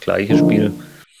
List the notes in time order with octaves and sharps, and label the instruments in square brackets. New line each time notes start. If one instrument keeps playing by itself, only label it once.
[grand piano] D3 F3 A#3 D#4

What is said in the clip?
gleiche Spiel.